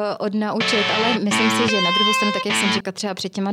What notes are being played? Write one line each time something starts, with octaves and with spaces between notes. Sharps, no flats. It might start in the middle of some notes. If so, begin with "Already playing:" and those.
F#3 A4
A2
C5
A2